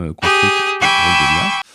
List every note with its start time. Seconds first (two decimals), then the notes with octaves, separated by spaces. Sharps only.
0.21 G4 G#4 D#6
0.80 G5 G#5 B5 C#6 D6 E6